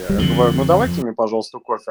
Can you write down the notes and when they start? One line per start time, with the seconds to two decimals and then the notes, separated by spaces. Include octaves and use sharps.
0.09 G3
0.18 F2 D3 F3